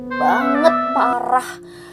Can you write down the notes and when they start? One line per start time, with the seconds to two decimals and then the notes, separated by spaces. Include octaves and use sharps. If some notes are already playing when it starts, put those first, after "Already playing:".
Already playing: B3
0.11 C5
0.30 F#5
0.42 E5
0.55 D5
0.68 E5
0.84 C4